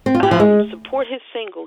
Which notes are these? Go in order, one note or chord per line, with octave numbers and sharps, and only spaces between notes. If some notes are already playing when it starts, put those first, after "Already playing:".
C4
F4
G4
F3
G#3